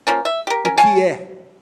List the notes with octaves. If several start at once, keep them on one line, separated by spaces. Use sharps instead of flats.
F3 A#3 C#4
E5
G4 A#4
C#4 A#4
C#5 F5 G#5 A5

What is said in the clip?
o que é,